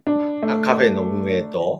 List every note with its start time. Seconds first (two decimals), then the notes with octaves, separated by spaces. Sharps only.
0.07 D4
0.43 A3